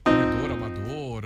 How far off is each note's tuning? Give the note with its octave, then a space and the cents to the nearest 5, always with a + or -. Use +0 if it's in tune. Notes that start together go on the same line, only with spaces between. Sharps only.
F3 +5 C4 -10 D#4 -10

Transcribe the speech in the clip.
corredor amador